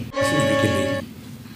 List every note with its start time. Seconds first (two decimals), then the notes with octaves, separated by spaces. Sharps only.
0.13 C#4 C#5 D5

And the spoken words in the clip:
das ewige Leben.